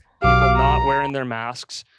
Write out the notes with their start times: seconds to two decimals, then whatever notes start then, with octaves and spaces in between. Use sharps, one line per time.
0.22 B1 F#4 G4 F5 D6
0.57 A#5